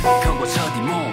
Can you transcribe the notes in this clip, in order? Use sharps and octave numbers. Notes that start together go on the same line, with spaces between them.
B4 F#5 B5